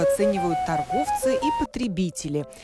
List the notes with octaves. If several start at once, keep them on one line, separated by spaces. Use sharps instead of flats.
C#5
C#5
G5
F#5
F#5
F#5
G#5
C5
A#5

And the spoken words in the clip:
оценивают торговцы и потребители?